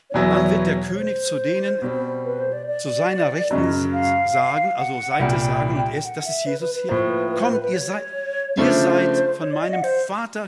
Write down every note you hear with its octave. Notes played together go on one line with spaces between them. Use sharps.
C#5
E2 B2 F#3 B3 E4 D5
C#5
C#5
C5
B2 G3 C4
B4
C5
D5
D5
F#2 C#3 F#3 D#5
F5
F#5
C2 A#2 G3 G5
F#5
E5
B4
B4
B4
A2 F3 A#3 C5
B4
B4
C5
B4
B4
C#5
C#3 F3 A3 D4 C5
C#5
D5
D#5
F#5
C5